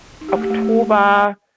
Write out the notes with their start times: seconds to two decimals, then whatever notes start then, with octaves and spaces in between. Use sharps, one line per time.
0.21 D#4
0.29 G4
0.36 A3
0.43 G4
0.50 A3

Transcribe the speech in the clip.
Oktober